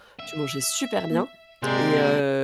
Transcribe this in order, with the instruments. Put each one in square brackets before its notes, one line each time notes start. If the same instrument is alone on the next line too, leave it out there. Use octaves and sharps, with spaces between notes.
[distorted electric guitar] E5
[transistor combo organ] C3 G4 [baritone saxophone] G#3 [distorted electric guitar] A#3 [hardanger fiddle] A#4 D5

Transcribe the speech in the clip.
tu mangeais super Mmh. bien et